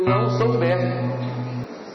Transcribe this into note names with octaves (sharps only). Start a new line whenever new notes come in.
B2